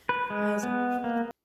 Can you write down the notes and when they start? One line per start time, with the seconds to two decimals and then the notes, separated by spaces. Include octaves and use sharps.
0.09 B4
0.30 G#3
0.63 B3
1.04 A#3